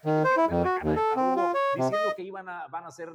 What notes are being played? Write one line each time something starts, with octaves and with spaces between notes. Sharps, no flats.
D#3
C5
E4
F2
F#4
D#2
A4
C4
F4
C#5
C3
D#5